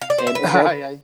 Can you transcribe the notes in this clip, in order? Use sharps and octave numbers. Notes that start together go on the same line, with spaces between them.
F5
D5
C5
E5
B4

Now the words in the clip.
Um, well. aye, aye.